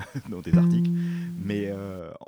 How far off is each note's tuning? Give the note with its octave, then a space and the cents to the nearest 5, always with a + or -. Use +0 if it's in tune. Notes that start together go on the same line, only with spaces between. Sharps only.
F3 -20